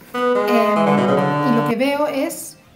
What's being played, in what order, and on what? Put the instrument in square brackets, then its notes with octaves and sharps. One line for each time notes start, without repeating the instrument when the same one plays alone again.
[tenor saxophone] B3
G#3
E3
D3
B2
C#3
D3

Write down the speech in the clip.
Em, y lo que veo es,